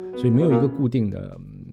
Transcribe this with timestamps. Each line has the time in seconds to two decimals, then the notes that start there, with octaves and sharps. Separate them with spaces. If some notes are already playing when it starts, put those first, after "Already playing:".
Already playing: F#3
0.13 B3
0.34 D2
0.40 B2
0.49 A#2
0.56 C#3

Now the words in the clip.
所以没有一个固定的